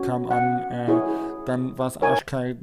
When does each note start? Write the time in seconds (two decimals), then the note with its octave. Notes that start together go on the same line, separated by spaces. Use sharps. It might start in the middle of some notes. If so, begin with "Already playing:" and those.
Already playing: C#4 F#4 C#5
0.31 F#5
0.88 E4 G#4 C#5
2.02 D#4 A#4 C#5 G#5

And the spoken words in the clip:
kamen an, äh, dann war es arschkalt.